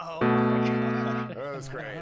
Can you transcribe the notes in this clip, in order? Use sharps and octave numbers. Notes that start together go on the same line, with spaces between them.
B2 A3 F#4